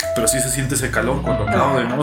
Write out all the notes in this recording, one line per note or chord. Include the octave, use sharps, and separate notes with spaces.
F2 E5
G1
C#3
G1
A2
B1
F3
B1
C#3 E5
F#2
F5
F3
E5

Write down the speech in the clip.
pero sí se siente ese calor cuando aplauden, ¿no?